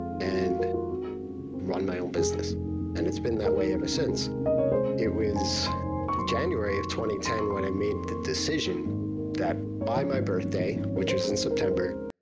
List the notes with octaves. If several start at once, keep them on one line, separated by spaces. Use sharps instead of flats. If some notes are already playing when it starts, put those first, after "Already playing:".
Already playing: F2 G#3 C4 F4
D#3
C4 F#4
G#3 F#4
F2 A#4
D#3 F4
C4 F#4
G#3
F#2
C#3
C4
G#3
F#2
C#3
F1 G#4
D#3
F1
D#2
F1
D#3
F1
D#2
G#3 A#4
D#3
C#2
C3
G#3
D#3
C#2
D#5
C3 C#5
G#3 C5
C#3
F1
D#2
G#3 G#5
C#3
F1 C6
D#2
A#3
C#6
F#3 C6
F2 C#6
D#3
A#3
F#3
F2
D#3
F2 C6
A#3 C#6
C6
F2
D#3
F2
A#3
F2
D#3
A#3
D#3
G#1
G#2
A#3
D#3
G#1
G#2
G#1 C#5
F3
G#1
F#2
G#1
F3
G#1
F#2 A#4
C4 C5
G#3
C5
D#2
A#4
C#3
A#4
C4 C5
G#3